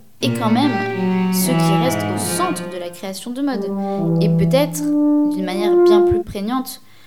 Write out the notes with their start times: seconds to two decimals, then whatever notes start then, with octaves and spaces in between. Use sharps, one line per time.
0.22 A#2
0.62 G4
0.94 F#3
1.45 E3
1.88 G#2
2.21 F3
3.54 G3
3.98 E3
4.75 D4
5.53 F4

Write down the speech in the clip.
est quand même ce qui reste au centre de la création de mode. Et peut-être d'une manière bien plus prégnante